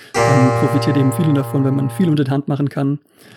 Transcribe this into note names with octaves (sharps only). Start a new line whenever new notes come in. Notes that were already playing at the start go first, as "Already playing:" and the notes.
A#2 A#3 G4